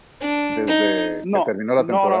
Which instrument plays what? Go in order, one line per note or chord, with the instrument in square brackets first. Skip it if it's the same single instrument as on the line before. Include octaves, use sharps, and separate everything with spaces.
[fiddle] D4
D#4